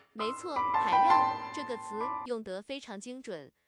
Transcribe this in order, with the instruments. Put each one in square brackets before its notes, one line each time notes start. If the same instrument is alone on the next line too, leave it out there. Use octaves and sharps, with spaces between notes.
[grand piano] C6 E6
B5 D6
A5 C6
G5 B5
A5 C6
B5 D6